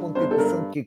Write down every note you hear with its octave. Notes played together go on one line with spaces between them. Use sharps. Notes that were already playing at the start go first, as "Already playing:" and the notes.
Already playing: G2
G1 C5
A4
G2 A#4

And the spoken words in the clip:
constitución, que